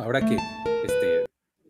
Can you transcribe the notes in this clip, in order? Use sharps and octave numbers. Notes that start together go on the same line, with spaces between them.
A3
A5
A#4
B4